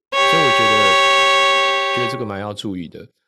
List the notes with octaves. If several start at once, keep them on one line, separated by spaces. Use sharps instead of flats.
G4 C#5